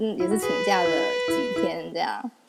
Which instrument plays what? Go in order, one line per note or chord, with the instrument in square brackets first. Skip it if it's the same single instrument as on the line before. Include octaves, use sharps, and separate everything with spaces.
[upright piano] E4
F#4
[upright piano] G#4 [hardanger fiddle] B4
[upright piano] E4
E4
E4